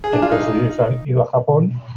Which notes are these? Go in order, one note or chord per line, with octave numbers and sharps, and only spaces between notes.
G#4
D4
F4
D#4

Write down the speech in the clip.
Y, entonces ellos han ido a Japón,